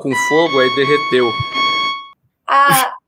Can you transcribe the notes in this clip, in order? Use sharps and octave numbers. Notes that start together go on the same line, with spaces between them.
B5
C#6
C#6
C#6
C#6